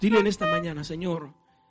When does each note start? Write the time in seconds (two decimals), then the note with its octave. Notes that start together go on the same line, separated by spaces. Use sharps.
0.12 A#4
0.41 D#5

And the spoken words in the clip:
Dile en esta mañana, Señor,